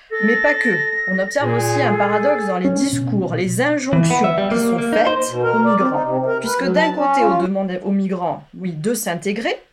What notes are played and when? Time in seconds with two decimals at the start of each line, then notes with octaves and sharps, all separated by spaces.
0.12 A4 A#6
1.41 A#2 G#4
1.90 A4
2.65 C#4
2.93 B2
3.93 E3
4.10 B3
4.24 E5
4.38 G3
4.51 A#3
4.78 A#3
4.93 D#4
5.07 C5
5.27 B2
5.43 A#4
5.64 D5
5.79 C4
5.91 D#4
6.04 C3
6.26 A#4
6.45 B4
6.60 F#3
6.77 A5
6.97 C#4
7.20 F4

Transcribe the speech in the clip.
Mais pas que. On observe aussi un paradoxe dans les discours, les injonctions qui sont faites aux migrants. Puisque d'un côté, on demande aux migrants, oui, de s'intégrer,